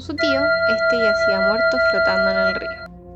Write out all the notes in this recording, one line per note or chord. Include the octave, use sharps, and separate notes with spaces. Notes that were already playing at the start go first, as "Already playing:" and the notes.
E5 F6